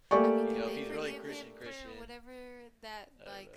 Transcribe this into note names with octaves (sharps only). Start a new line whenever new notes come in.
A3 A#3 G4 D5 G#5 C#6